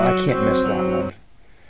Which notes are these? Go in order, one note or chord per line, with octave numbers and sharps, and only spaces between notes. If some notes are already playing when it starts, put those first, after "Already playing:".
Already playing: F#3 F#4
C4
F#3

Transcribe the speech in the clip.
I can't miss that one.